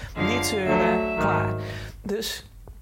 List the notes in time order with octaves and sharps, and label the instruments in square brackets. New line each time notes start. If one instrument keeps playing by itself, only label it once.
[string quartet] F#2 D3 F3 G#3 F5
D2 D3 F#3 E5
G#2 D#3 F#3